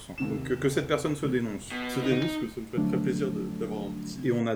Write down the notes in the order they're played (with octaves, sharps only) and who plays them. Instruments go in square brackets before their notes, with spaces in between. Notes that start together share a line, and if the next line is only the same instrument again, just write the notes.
[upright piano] D#2 C3 E7
[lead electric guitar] B2
D#4
[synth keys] D3 F3 F#3 A3 D4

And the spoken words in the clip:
100%. Donc que, que cette personne se dénonce. se dénonce, que ça me ferait très plaisir de- d'avoir un petit, Et on a